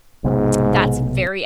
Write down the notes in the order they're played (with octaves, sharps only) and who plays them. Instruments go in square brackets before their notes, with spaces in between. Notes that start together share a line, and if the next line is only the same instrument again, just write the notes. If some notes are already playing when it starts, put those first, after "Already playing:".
[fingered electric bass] B1 C3 B3 [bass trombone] G#2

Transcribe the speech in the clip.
That's very